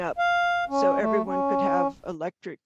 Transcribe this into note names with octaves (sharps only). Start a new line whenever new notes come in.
F5
C#4
A3
C#4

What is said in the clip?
up so everyone could have electric